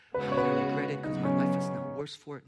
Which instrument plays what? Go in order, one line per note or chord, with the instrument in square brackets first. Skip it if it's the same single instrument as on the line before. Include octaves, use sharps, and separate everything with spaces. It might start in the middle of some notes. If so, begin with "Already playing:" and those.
[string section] C#3 G#3 B3 F#4 [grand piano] B4
[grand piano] C#5
B4
[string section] C#3 F#3 B3 [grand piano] D#4
[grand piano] C#4